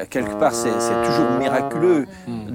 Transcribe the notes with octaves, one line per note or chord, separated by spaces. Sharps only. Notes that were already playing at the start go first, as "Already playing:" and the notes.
G#2
A#2
C#3
A#2